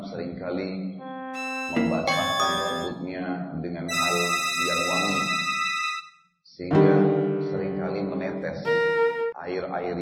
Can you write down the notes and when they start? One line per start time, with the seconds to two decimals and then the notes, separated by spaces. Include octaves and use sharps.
1.00 C4
1.35 E6
1.76 A#3 E4
2.08 C4 C#5 G5 C#6 G#6 A6
2.40 G3 D#6
3.88 D#6 E6 B6
6.71 D3 D#3 G3
8.65 A#4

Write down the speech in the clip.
sering kali membasahkan rambutnya dengan hal yang wangi, sehingga sering kali menetes air-air